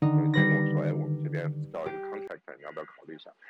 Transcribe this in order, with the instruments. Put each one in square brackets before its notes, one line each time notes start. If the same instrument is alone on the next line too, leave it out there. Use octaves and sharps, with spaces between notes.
[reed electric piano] D3 D#3 [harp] D#4
[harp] G3 B4 A#6
G4